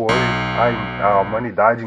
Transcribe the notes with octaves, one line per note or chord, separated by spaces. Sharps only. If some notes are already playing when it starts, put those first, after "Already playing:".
B1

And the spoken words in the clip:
hoje, a, a humanidade